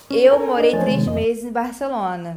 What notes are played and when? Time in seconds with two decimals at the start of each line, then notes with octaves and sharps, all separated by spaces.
0.11 C#4 C#5
0.31 A4 A#4 G#5
0.57 D4 D#5
0.73 F3 A3 C5 C#5 G#5 A6
0.87 C3 D#3 G#3
1.06 F2 D#5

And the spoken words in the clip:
Eu morei três meses em Barcelona.